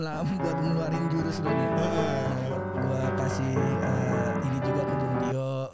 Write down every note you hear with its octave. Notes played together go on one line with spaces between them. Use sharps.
E2
C#3 E3
E2
C#3 E3
G2
E3 A3 E4
G2
E3 A3 E4
G1
G2 F#3
G1
G2 F#3
G1
F#2 E3 A3
G1
F#2 E3 A3
E2
B2 G3 D4
E2
B2 G3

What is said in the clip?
buat ngeluarin jurus lu nih nah gua, gua kasih eh, ini juga ke Bung Tio